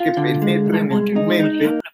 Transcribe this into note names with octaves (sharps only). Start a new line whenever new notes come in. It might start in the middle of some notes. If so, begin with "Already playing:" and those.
Already playing: F4
D3
G#3
C2
G#3
D#4
D#4
A#3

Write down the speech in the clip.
que penetren en tu mente